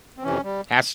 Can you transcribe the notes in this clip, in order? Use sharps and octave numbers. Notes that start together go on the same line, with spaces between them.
C4
F2 C3 E3 C#4
G3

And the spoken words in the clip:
has